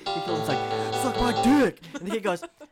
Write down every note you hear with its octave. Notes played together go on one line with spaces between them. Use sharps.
G3 F4
A2
G3 B3
A2
G3 B3
A2 E4
D4
G3 C4